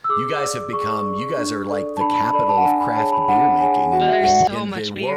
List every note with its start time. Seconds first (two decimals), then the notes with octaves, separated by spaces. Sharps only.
0.04 E6
0.09 G#4 D6
0.42 D5
0.73 G#4 C#6
1.05 D5
1.37 D4
1.69 A4 D5
1.97 A5
2.01 D4 B5
2.17 B5
2.33 A4 D5 B5
2.49 A5
2.57 F#5
2.65 D4 G#5
2.80 B5
2.96 G#4 C#5 A5
3.12 B5
3.29 D4 F#5
3.60 G#4 C#5 G#5
3.92 F#4 F#5
4.08 E5
4.24 A4 D5 F#5